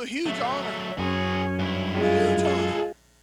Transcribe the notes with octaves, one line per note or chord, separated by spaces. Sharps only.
F#3 A3 E5
F#2 C#4 F#4 G#4
G2 E4
G#3 F4
G#4 A4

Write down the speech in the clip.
a huge honor. Huge honor.